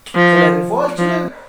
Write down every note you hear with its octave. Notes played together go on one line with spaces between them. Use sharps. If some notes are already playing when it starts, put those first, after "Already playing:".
F3
F3